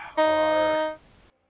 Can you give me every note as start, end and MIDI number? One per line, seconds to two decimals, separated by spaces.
0.18 0.90 63